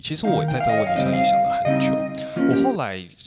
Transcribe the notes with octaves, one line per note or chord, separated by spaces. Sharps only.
D#3 G#3 D#4 F5
G5
F5
D#5
C#5
F5
C#3 G3 C4 D#4 D#5
F5
C#3 G3 C4 D#4 D#5
F3 A#3 C#4 F4
G4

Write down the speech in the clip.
其实我在这个问题上也想了很久。我后来